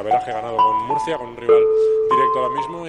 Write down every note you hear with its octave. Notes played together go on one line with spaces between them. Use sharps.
F#5
B5
A5
A4
C6
A#5